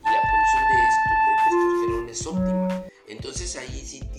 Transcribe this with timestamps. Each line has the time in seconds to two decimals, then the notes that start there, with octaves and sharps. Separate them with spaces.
0.06 A5
1.51 F4
2.31 F#3